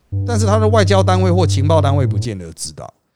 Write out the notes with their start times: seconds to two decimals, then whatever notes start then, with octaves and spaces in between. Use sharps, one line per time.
0.12 G2
2.02 A2